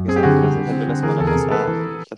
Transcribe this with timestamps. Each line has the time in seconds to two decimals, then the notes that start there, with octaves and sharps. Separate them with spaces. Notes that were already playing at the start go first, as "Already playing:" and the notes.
Already playing: F#2
0.08 C4 G#4
0.16 G4
0.23 D3 F#4 G#4
0.41 G3
0.56 D3
0.72 C4
0.88 D3
1.03 E3 G#4 A#4
1.20 E2 A4
1.27 G#4 A#4
1.35 C3
1.51 A3 A4 B4
1.67 E3